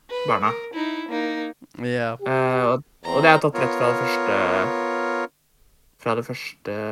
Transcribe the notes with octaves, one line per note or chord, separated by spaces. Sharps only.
B4
A#4
D#4 E4
A#3 D#4
G4
E2 C4 A#5
B3 F4 A#4 C#5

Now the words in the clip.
barna. Yeah. Og, og det er tatt rett fra det første Fra det første